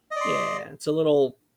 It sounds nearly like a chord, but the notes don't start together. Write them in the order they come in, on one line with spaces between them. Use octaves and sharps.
D#5 D5 C6